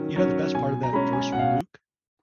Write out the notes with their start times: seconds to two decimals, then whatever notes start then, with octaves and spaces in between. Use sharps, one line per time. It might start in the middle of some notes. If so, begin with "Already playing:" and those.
Already playing: D#3 F#3 C#4
0.16 F#3 C#4
0.55 B2 G#5
0.83 A#5
0.93 G#3 C#4 B5
1.13 G#5
1.32 B2 F#5
1.39 F5